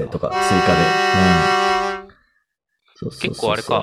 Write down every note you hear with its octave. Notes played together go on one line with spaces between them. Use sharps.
G3 F#4